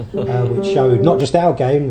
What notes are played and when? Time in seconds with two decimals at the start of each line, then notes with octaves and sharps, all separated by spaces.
0.14 G3
0.57 G3
0.99 G3